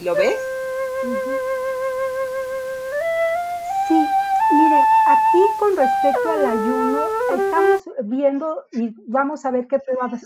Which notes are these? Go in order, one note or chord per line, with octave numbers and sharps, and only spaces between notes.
D5
C5
D5
E5
F5
G5
A5
G5
B4
A4
G4
A4
B4
F4
G4
G4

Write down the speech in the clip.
¿Lo ves? Sí, mire, aquí con respecto al ayuno, estamos viendo y vamos a ver qué prueba